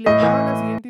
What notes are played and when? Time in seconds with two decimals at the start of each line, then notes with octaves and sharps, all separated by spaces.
0.06 A2 D#5
0.23 E3